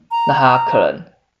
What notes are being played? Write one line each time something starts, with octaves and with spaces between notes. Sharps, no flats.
A#5